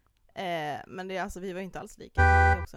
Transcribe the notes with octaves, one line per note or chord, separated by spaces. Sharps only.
E2 G4 B4 G5